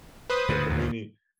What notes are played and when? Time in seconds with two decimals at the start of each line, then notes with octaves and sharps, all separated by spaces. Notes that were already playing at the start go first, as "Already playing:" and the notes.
0.30 B4 C5 D#6
0.49 D2 G#2 C#3
0.70 D#2